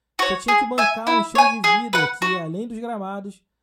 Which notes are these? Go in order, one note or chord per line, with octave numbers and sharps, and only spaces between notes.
F#4 C#5
G#4
E5 G#5
E4
C#5 G#5
G#4
B4 F#5
F#4